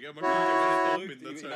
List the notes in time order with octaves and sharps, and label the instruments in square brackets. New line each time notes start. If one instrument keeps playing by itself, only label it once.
[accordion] E4 F#4 C#5